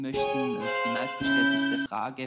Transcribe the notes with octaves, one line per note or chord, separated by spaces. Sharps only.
G#4 C#5 G5 G#5
C5 F5 F#6
C#4 E4 G6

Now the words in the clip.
möchten, das ist die meistgestellteste Frage